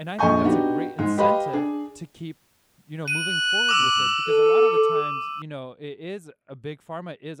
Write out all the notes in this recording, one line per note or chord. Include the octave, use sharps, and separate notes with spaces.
A#1 F2 D#5 G#5 C#6 G6
B3 D4 D#4 F#4 G4
G#2 G#3
G4 B4 D#5 F5 B5
D4 G#4
F#6 D#7
D6 E6
A4